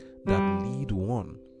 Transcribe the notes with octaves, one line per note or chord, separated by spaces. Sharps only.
G3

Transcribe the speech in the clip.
that lead one